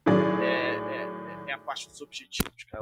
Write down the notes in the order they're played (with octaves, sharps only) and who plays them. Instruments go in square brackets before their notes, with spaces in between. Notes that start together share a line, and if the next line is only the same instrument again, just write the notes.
[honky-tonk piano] A2 D#3 F#3 G#4 D5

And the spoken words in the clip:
é, é, é, a parte dos objetivos, cara.